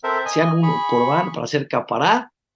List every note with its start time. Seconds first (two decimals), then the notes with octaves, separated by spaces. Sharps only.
0.04 C4 A4 A#4 C5 E5
0.25 D#5 G#5
0.63 G#4 B5 C#6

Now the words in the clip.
hacían un corbán para hacer capará,